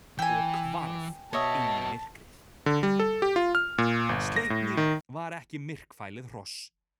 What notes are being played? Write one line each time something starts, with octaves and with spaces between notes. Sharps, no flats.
E3 G5 G#5
B3 F#4 C#5 D#5 E5 A5
D3
G3
A4
G4
F4
F6
A#2
G1
A#6
A2
D#3